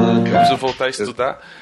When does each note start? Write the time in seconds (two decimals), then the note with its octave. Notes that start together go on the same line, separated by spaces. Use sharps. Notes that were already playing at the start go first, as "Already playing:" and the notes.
Already playing: A#2 F#3
0.35 F5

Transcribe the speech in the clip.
Ah, eu cara. preciso voltar a estudar.